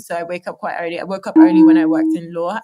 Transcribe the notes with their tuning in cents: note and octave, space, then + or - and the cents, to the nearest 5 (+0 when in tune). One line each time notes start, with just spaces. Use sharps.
D#4 +35